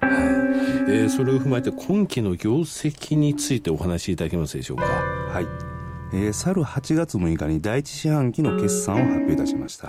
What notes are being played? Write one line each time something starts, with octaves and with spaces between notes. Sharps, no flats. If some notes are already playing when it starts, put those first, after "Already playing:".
C4 C#4 G4
D4
E1 C#3 F3 B4 C5 D5
F#3 G#4
B3 C#4 D#4 E4